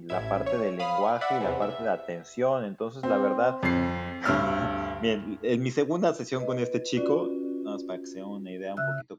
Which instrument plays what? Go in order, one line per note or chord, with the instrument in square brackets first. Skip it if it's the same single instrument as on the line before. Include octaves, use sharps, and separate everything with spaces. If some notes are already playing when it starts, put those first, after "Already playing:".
[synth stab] A1 E4 E5 G#6
C#5
F5 B5 D#6 F6
D5 E5 F#5 B5
E2 C3 E3
E5
[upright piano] C4
F2 C7
D2 G2 C#5 E6 F6
[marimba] B4 D#5
C#4 F4 F#4 D5
C#3 E5 E6 F#6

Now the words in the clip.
la parte del lenguaje y la parte de atención. Entonces, la verdad, bien, en mi segunda sesión con este chico, nada más para que sea una idea un poquito